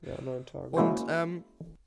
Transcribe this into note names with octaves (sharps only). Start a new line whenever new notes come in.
G#3 A#3 C#4 E4 F#4 C5